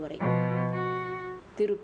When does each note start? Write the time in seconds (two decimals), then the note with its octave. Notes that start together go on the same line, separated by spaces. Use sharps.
0.20 B2 F3
0.74 F#4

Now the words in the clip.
வரை. திரு.